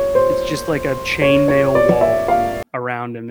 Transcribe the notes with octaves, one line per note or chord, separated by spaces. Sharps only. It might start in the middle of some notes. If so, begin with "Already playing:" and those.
Already playing: C#5
C5
C#5
C#5
D5
E5
F5